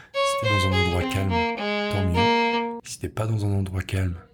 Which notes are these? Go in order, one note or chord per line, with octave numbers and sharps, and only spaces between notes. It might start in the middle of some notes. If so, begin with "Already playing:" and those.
C#5
C5
G#4
C4
A#3
G#3
A#3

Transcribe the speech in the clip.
Si t'es dans un endroit calme, tant mieux. Si t'es pas dans un endroit calme,